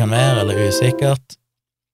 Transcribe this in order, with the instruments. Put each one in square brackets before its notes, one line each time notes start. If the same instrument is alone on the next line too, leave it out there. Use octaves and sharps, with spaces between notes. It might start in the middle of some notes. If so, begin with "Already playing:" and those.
Already playing: [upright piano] F4
[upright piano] E4 [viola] D5
[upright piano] F4
A4
[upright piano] G4 [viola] C5
[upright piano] E4
E4
F4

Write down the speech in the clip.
kan være, eller usikkert.